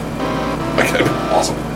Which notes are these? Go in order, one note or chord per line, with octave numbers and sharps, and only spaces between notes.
C4 C#4 D#4 G4 B4
C3 E3 A#3 E4
D#4 F4 G4 D5 E5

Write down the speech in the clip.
Like, that'd be awesome.